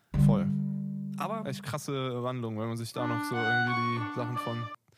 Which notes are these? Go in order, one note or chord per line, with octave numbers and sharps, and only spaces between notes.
D3 G3
D4
F#5
C#6
D4
D5